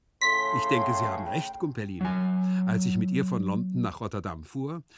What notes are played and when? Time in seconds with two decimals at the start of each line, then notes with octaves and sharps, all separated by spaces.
0.21 A2 C#3 C6 B6
1.26 G5
2.01 F#3 G#5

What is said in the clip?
Ich denke, Sie haben recht, Gumpellino. Als ich mit ihr von London nach Rotterdam fuhr,